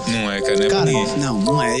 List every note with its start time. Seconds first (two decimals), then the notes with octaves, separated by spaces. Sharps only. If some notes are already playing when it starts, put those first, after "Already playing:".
Already playing: C5 G5 C6
0.39 G4 C5 E5
0.94 C5 E5 A5 C6
1.47 A4 E5 B5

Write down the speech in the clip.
Não é, cara, não é Cara, ninguém. não, não é.